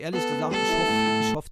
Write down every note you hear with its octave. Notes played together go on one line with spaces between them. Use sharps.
B3 A4
B3
G3 A4
E4
A2
A2